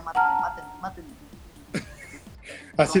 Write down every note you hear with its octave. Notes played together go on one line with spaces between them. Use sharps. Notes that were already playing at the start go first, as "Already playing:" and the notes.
F#5 A5 A#5 F6